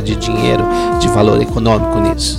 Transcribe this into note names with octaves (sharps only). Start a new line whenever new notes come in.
F4
E4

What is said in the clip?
de dinheiro, de valor econômico nisso.